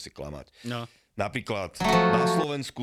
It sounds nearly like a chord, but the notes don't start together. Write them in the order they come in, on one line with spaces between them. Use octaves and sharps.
F#3 A3 F#4 F3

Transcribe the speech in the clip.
si klamať. No. Napríklad na Slovensku